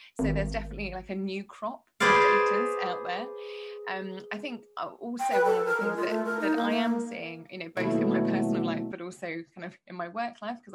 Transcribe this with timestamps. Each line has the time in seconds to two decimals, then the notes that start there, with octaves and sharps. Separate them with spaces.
0.19 G#1
2.00 G#4 B4 C5 D5 F5
5.19 G5
5.32 B4
5.45 A4
5.66 A#4
5.80 G#3
5.96 F4
6.09 A3
6.25 A#4
6.40 D#4
6.56 A#3
6.69 A#3
7.77 D#2 B2 F#3 A3 E4